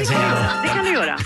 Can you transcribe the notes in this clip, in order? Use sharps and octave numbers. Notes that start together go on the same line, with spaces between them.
G3 A3 C4 A#4 D5 D#5 A5 F6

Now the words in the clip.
jag säga göra. Det kan du göra,